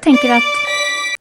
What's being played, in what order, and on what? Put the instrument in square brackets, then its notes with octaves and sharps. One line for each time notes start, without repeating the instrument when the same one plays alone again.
[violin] D5 D6
D6 B6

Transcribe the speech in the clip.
tänker att